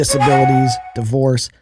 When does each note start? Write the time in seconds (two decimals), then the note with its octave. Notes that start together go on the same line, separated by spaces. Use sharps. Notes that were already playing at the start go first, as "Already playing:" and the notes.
0.09 C#5
0.19 G#5
0.30 F#5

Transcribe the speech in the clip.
disabilities, divorce.